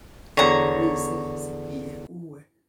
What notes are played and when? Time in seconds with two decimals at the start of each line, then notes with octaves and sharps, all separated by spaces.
0.37 E2 D3 C#5 A#5